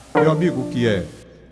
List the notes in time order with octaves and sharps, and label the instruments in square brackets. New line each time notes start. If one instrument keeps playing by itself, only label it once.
[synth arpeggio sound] D3 A#4 [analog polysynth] F3 D4